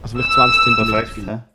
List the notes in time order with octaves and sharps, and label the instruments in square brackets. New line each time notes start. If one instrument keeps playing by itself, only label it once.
[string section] E6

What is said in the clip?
Also vielleicht 20 cm zu viel.